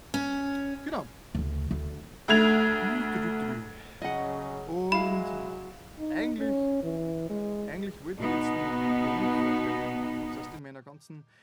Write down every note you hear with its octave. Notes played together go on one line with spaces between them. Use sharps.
C#4
D2 C#3
D2
D2 A3 G#6 F7
C#3 F#3 C#4 D#5 F#5
F#3 G#3 E4 F5 B5
D#4
C#4
E3
G#3
B2 B3 D#4